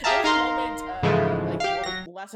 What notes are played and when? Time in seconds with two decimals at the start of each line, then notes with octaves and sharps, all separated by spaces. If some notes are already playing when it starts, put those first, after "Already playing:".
0.04 G4 G#4 E5 F5 A5 A#5
0.24 D#4 A#4 F5 A#5 C6
1.03 G#2 C#3 E3 F3 G#3 A3
1.60 G4 F5
1.84 F#3 A#6